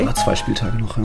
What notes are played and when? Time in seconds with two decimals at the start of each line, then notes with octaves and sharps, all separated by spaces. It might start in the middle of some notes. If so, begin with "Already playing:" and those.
0.01 C6 D6 E6
0.17 G#2 D#5 E5 G#5
0.36 A#5 C6 G6
0.63 E6 F#6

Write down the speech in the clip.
Ja, zwei Spieltage noch, ja.